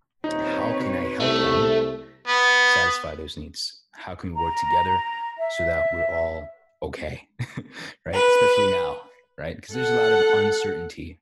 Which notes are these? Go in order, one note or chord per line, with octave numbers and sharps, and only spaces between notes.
D#1 C4 D#4 B4 C#5
B2
C2 A3
B3
A#5
E5
B4
A4 F#5